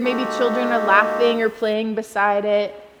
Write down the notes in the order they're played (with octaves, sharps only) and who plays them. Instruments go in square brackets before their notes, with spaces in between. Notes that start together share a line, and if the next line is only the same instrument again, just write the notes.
[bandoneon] G#3 A#3 D#4 F#4 G4 A4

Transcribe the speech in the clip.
Maybe children are laughing or playing beside it.